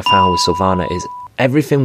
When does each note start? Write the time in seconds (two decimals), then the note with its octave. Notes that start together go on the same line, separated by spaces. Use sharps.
0.06 B5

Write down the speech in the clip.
found with Silvana is Everything